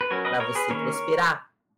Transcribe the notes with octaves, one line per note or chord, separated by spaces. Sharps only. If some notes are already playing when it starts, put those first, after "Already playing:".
B4
F#3 C#4 A#4 C#5
B4 D#5
A#4 C#5
G#4 B4
D#3 A#3 C#4 A#4 C#5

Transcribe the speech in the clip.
para você prosperar.